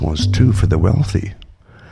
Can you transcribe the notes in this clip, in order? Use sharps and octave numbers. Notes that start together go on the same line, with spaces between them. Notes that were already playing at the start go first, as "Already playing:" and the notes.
G2 B3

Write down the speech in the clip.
was too for the wealthy